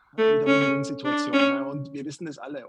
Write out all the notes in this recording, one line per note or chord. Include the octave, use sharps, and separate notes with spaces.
A3
C#4
D4
C#4